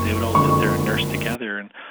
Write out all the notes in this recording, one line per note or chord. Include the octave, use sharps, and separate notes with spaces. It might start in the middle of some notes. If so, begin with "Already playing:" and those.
Already playing: F#1 C#6
F2 D3 G#3 C#6